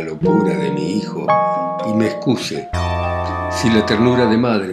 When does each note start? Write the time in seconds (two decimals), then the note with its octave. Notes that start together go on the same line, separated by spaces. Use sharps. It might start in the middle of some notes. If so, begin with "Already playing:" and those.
0.21 E3 F#3 A#4
1.28 D#5 G#5 C#6
2.73 F2 E4 F#4 D#5 A5 D6